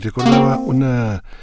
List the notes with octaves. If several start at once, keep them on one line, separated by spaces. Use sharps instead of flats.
F#4
A#3
C4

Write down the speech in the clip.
Recordaba una,